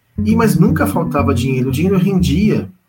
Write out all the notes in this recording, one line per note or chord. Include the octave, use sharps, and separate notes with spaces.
F#2 G#3
F3
D3
D#3
F#2 D#3
D4
D3 B3
B3
F#2 A#3
D3
F#2
D3
D#2
D3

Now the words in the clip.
E mas nunca faltava dinheiro, o dinheiro rendia,